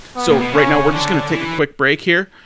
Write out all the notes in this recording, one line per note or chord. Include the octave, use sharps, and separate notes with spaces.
B3
A#2
B2
C#3 C#4
D3 D4
E3